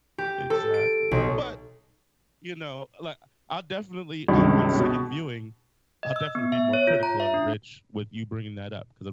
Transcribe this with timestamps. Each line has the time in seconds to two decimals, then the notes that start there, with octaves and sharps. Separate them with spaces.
0.18 G4
0.50 A4
0.74 D7
1.11 B1
4.28 C#2 G2 C3 D#3 F#3
4.76 B2
6.03 D#5
6.16 E6
6.35 B3
6.52 E5
6.73 C#5
6.87 F4
7.03 A#5
7.20 E5
7.34 D4